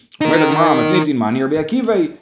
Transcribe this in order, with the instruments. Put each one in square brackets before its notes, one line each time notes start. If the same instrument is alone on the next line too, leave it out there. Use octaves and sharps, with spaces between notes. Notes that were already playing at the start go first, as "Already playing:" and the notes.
[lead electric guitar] D#4 A#4